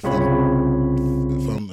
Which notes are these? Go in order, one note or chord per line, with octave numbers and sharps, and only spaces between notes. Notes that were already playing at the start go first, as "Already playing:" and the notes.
C2 C#3 C4 F4 C#5 B5